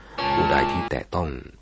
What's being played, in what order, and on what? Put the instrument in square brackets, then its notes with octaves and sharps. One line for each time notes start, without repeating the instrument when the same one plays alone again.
[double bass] C#2 [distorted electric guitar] A#2 [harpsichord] C#4 [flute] A5